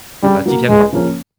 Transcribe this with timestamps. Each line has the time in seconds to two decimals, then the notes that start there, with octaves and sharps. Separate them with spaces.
0.23 C#3 G3
0.45 F#3 A#3
0.69 C#2 G#3
0.92 C#3 F3 A#3 C#4